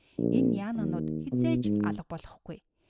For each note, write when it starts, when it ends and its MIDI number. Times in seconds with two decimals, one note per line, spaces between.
0.18 0.53 34
0.76 1.22 39
1.32 1.62 47
1.64 1.90 44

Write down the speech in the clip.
Энэ яананууд хизээж алга болохгүй.